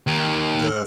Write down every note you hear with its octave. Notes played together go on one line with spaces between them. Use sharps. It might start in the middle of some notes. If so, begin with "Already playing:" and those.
D#2 D#3